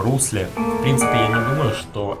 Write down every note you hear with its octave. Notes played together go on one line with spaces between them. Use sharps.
A3 A#3
D#4 G#4 D5 F#5
C#5 D6 F#6